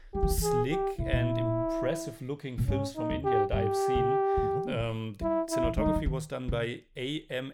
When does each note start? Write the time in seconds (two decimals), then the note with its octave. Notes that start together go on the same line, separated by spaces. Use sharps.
0.14 G3 G4
0.23 E3
0.30 D#3
0.38 E3 G#4
0.70 G4
0.98 A#2 E4
1.06 G#2
1.13 A#2
2.58 A#2
2.68 G#2 C#4
2.96 D#4
3.10 E2
3.24 G4
3.52 G2 G4
3.95 C#3
4.37 D#3
4.80 E3
5.21 G3 E4
5.50 E4
5.64 E3
5.76 G#3 D#4
5.86 G3
5.96 E3
6.06 D#3
6.48 C#3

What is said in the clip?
slick and impressive looking films from India that I have seen. Um, the cinematography was done by A.M.